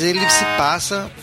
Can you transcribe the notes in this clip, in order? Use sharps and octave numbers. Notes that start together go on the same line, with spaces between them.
G#3 D#4 F#4 A#5